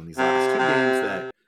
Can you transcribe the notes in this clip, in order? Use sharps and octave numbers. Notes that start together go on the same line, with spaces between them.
C3
C3